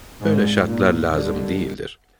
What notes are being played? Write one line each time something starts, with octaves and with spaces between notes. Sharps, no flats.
G#2 C4 D#4 G4 D5 F5
A#2
D3 G3 D4 G4 A#4 D#5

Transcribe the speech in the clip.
böyle şartlar lazım değildir.